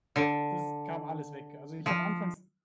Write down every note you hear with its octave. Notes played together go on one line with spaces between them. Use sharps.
D3
F3